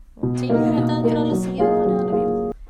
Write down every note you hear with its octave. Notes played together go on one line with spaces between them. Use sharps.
B2
A#3 D#4 A#4
B2
A#3 D#4 A#4
F#3
A#3 F4 G#4
F#3
A#3 F4 G#4